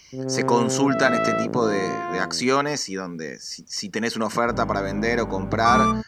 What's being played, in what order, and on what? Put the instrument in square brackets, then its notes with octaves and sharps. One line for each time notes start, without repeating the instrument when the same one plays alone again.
[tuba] C3
[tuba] A1 [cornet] E5
[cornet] F4
[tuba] E2
[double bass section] G#1 G2
[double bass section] B1 A3 [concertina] D6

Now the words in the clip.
se consultan este tipo de, acciones y donde si, tenés una oferta para vender o comprar,